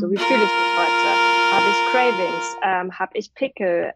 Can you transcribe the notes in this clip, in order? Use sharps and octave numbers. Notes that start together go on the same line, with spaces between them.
F4 A#4